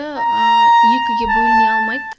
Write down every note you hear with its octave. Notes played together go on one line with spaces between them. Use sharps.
A#5
A5